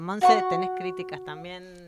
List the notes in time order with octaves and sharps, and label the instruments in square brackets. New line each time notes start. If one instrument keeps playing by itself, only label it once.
[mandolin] F#4 F#5 C#6